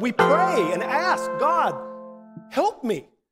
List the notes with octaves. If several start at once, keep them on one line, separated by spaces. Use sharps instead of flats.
F3 A3 G4 A4 B4 C5 F5 C6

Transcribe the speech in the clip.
We pray and ask God, help me,